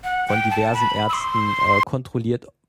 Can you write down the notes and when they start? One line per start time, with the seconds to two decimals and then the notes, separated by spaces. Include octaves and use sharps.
0.04 F#5
0.28 G5
0.51 A5
0.74 B5
1.09 E6
1.13 C6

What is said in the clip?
von diversen Ärzten äh, kontrolliert,